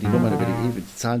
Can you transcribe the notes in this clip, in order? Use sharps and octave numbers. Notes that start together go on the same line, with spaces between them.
G#2
F3
A2
D3
A#2